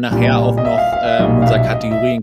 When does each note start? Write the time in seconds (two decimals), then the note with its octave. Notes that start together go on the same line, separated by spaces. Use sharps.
0.11 C2 A#2 G3
0.58 D#5
0.65 E5
0.78 F5
0.92 F5
1.06 E5
1.19 B1 A#2 G3 D#5
1.42 F5
1.46 E5
1.73 D#5
1.91 E5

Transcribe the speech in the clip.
nachher auch noch äh, in unserer Kategorie ein